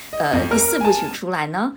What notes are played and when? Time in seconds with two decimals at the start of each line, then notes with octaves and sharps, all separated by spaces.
0.13 D#5
0.33 F2
0.51 A#4 F6
0.81 G#5 A5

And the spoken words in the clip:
呃第四部曲出来呢？